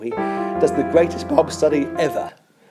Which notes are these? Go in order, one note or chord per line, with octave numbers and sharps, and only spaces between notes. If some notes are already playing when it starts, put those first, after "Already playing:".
A4
G3 E4 G4
F4
F2 F4
E4
F2 F4
E3
F3 E4
F4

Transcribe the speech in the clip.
He does the greatest Bible study ever.